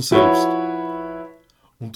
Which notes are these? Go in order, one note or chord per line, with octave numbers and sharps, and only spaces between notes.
F3 E4 F#4 B4 C#5